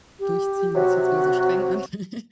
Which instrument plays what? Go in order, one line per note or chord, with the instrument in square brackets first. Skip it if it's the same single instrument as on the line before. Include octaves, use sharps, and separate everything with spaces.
[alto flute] G4
[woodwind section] C3 F#3 [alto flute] F#4